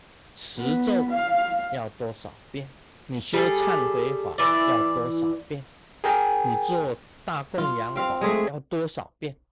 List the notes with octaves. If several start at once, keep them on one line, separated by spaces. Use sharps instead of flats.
B3
F5
G3 G#4 A4
E3 D5
G#4 A#4 G5 G#5
F4
C4 F5
G#3 A3 G#4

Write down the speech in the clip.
持咒要多少遍，你修忏悔法要多少遍，你做大供养法要多少遍。